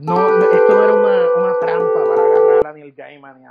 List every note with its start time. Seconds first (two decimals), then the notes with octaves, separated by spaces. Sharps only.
0.07 A4
0.16 G4
0.28 B4
0.41 B4
0.53 C5
0.71 B4
1.62 A4
1.80 G4
2.05 B4
2.17 A4
2.35 G4